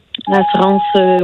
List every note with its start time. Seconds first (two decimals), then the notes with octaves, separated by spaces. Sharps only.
0.27 G#5
0.34 F#5
0.41 G#5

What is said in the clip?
L'assurance euh,